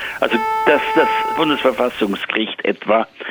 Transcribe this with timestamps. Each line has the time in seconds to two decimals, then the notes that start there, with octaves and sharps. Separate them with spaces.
0.29 A4
0.83 A4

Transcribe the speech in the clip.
Also dass das Bundesverfassungsgericht etwa